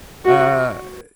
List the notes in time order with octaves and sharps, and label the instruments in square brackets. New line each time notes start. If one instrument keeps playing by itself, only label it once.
[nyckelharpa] F#4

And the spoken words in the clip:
Uh,